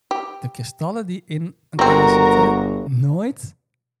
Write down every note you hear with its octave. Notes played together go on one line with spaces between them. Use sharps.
G4
G1 G#3 C4 F#4 A#4